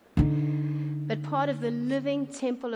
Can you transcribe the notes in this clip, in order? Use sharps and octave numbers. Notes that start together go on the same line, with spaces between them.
D3 D#4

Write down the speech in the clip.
But part of the living temple